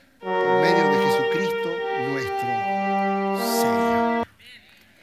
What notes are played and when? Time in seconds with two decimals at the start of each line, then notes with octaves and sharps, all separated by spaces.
0.24 F#3 A#4
0.63 G3
1.81 G4
2.60 G3
3.38 A#3 E4